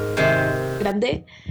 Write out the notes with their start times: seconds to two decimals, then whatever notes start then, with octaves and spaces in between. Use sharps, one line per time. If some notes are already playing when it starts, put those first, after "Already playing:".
Already playing: G#2 A#4
0.17 C3 D#3 G#3 C5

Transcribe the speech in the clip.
grande